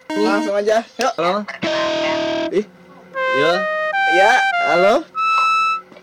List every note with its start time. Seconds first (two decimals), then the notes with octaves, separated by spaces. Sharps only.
0.10 D#4
1.64 E4 D#5
3.16 C5
3.53 D#5
3.93 G5
4.53 F5
5.17 E6